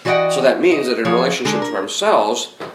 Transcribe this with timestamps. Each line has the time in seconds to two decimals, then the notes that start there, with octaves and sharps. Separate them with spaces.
0.05 E3 F#4 D5 D#5 F#5 G5
0.71 D#5
1.05 F3 F#3 G#4 C#5
1.45 D3 G#3 A4
1.62 A#4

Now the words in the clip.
So that means that in relationship to ourselves,